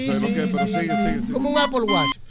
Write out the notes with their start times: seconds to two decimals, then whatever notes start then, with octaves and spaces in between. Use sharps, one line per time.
0.08 G#3
0.25 G3
0.41 F#3
0.57 G3 F5
0.74 F5
0.89 G#3 F5
1.06 A#3
1.22 B3
1.39 C4
1.56 B5
1.88 C#4 C6